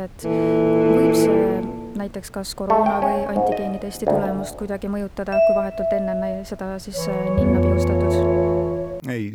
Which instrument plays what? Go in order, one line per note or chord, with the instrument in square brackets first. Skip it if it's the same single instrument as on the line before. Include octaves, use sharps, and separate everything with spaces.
[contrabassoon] A#2 [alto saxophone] E3 [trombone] A4
[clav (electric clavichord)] A3
G5
C#4
G#2
D#5
D2
[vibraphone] E5
[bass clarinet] E3 [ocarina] C#5
[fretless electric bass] F2 B3 [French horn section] A3 F4